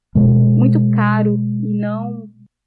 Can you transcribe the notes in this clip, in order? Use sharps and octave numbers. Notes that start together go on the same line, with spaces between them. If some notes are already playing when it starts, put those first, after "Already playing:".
B2 G#3